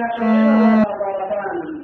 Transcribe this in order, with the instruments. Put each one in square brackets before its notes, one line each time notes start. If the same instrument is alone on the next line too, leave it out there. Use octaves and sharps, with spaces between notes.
[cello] A3